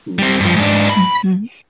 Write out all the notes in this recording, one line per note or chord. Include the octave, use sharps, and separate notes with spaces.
G3 C4
G2 F3
G#2 D4
B5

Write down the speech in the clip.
うんうん